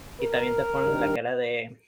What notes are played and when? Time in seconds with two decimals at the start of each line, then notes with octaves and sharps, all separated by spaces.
0.21 A#4
0.82 G2 D#3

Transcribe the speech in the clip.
Y también te ponen la cara de,